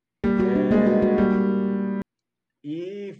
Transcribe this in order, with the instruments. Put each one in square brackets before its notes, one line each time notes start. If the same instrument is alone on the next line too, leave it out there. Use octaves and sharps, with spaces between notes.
[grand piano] G3 [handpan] A#3
[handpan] F#4
D4
[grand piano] G#3 [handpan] A#3
[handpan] F#4
F#4
[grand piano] G3 [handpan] A#3